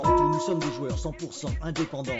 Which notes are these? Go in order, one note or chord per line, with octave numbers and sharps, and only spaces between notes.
F4 D#5 A#5 B5 E6